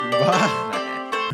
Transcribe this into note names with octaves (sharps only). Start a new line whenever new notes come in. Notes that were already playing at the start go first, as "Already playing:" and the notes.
Already playing: D4 G4
D5
A3 C5
C4 G4 D5
A3 C5